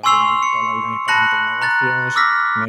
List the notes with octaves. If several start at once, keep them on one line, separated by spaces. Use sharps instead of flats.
G#5 C6 C#6 E6 C7 F7
C#7
A5 B5 F#6 A#6 C#7 F#7
A#5 F#6 A6
D6 E6 F6 A#6 B6